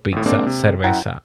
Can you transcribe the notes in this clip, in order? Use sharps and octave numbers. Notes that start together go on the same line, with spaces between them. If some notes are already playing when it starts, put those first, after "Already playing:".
G#1 A2
G#3 A#3 C4 D4 D5 D6
C3
F#2 E4 F#5 G5 A#5